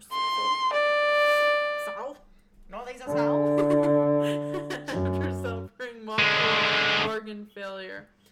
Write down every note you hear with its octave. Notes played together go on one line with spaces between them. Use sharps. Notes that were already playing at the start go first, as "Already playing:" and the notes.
C6
D5
D3
F#2
D3 G#3